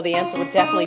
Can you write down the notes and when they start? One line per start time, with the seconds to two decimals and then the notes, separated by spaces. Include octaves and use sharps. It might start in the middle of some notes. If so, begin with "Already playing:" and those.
0.14 F4
0.35 C#4
0.58 D#4